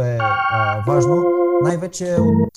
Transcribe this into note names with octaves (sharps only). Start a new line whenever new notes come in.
G5 C#6 F6
F4 C5
G2 E3 A3 A#4